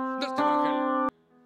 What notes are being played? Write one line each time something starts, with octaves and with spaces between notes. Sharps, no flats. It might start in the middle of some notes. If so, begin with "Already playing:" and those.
Already playing: C4
D4